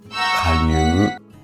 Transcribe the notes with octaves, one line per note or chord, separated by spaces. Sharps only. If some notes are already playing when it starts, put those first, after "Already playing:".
F#5 A#5 C#6 E6 G6
A#3 F#5 B6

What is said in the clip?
下流、